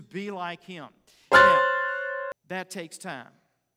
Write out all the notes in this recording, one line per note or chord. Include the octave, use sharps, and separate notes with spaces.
C5 C#5 C6 F6 F#6 A6